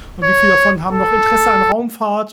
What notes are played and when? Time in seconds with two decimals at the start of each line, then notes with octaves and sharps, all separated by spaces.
0.24 C#5
0.92 A4